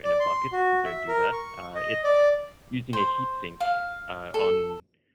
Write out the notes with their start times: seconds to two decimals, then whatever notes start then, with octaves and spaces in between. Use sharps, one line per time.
0.04 D5
0.20 C6
0.52 F#4
0.85 E5
1.08 A#4
1.33 C#6
1.75 D#5
2.04 D5
2.93 C5
3.60 F5
4.34 A4